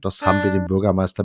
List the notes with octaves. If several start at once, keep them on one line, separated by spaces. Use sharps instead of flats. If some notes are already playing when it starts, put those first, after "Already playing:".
D4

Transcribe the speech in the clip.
Das haben wir dem Bürgermeister